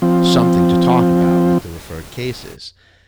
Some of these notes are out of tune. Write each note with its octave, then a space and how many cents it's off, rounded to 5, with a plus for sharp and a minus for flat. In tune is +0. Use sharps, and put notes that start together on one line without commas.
F3 +0 C4 +0